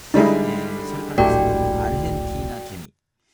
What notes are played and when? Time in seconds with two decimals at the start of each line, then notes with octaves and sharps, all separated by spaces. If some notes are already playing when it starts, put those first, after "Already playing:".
0.14 D3 G3 G#3 D#4 E4
1.18 D1 A#1 A2 A3 F#4 G4 D5 G5